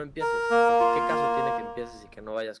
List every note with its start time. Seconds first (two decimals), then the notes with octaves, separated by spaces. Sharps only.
0.21 A#4
0.50 A#3
0.80 F4
1.10 A#3